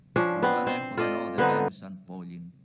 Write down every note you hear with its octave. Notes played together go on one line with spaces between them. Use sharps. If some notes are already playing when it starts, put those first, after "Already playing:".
F3 C#4 D4
B3 C4
C4 C5
F4 A4 D5 D#5
D3 B3 C4 D#4